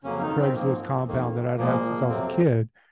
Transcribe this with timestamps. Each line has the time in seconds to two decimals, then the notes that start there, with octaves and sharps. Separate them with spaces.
0.04 F2 C#3 F#3 A#3 C#4
0.21 D#3 D#4
0.38 C4
0.55 G#2 F3 A#3
1.06 F2 D#3 A#3
1.57 A#2 F3 G#3 A#3
2.08 F2 C3 F#3 C4